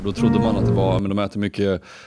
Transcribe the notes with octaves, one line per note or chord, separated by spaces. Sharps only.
C#2 A#3
A#1 F#2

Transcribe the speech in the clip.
Då trodde man att det var, men de äter mycket